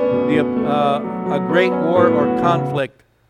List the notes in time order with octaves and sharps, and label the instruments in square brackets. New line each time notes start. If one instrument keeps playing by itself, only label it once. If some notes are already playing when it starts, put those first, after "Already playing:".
Already playing: [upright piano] A3 D4 [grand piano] B3 C#4
[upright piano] B2
B2
A3
D4
F#3
F#3
[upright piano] F#3 [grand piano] B3
[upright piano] C#4
[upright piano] A2 [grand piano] B3
[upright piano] F#4
C#3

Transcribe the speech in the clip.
the, uh, a great war or conflict